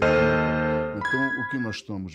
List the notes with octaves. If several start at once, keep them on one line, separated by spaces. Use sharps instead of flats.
D#2 A4 C5 D#5 F6 D#7
B5 G#6